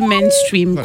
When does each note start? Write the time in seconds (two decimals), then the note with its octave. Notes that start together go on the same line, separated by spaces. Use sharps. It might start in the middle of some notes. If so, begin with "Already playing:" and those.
0.01 G5
0.07 C6
0.14 C#6
0.20 C#5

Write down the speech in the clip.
mainstream, Voilà,